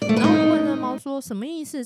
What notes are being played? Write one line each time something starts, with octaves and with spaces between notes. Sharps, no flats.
D5
A3
B4
D#4